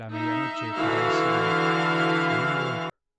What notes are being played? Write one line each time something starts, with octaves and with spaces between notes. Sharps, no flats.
D#4 E5
D3 E3 E4 F#4 F5